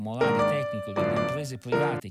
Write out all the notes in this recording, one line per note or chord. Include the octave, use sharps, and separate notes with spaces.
G#2 D#3 A#3 D4 A#4
D5
F#2 D3 F3 B3 D5
D5
D3 F3 A#4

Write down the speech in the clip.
morale e tecnico delle imprese private